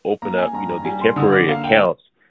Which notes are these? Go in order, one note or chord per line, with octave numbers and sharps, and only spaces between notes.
A#3 A#5
G#5
G2 A#5
A#5
G3 G#5
C6
D3 D#6
D6
A#3 F5
G5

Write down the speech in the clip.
open up, you know, these temporary accounts